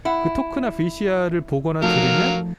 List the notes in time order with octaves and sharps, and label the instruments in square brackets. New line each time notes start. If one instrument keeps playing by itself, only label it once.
[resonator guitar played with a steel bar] E4 [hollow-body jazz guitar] F#5
[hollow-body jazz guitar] F3 A3 D#4 [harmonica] F#3 A#4 F5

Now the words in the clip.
그 토크나 VCR을 보거나 들으면